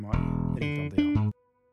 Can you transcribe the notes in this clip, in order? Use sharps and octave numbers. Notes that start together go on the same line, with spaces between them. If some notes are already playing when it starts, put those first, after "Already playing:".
E1
D3
D4
G#2